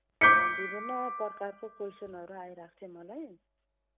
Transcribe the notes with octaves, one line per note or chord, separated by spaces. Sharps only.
D6 G6 B6 C#7